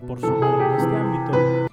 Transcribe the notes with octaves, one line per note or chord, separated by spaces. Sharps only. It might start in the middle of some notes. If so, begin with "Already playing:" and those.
Already playing: B2
C3 E3 A4
G#4
G4
C3 E3
C3 E3 B4